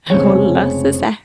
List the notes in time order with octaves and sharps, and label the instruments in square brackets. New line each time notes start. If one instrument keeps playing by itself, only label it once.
[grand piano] F1 F2 C#3 G#3 C#5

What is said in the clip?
rollen, syns jeg.